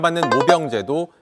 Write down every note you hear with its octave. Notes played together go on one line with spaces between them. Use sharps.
F4
C5
B4
F5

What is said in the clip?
받는 모병제도